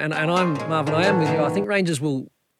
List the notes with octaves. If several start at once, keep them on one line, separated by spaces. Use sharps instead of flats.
C4 G5 A5
C#4 C5 D5 D#5 F5
A#2 G#3
A2 D#3 A#3
E3 F#3 C#4 A4 F#5
D#3 E3 F#3 A#3 D#4